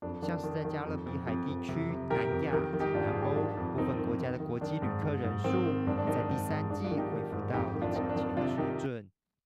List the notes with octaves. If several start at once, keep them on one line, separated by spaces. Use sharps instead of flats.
F2 D4
D#3 D4
D#3
D#3
F2
F2
F2
F2
C3
C3
D#3 G4 A#4
F2
D#3 G4 A#4
D#3
D#4 G4
G#2 D4 F4
F4 G#4
G#2
D#4 G4
D#3 D4 F4
F2
D#3 C4 D#4
D#3
D#3
D#3
D#3 D4
G#2
G#2
G#2
D#3 C4
D#3
G#2 D4
D4
D#3 C4 D#4
D4
G#2
G#2
G#2 D4
D4 F4
D#3
D#4 G4
D#3
G#2
F2 D#4 G4
D#3
D4 F4
D#3 C4 D#4
D4
D#3
D4
C3 D4 F4
D#3 D#4 G4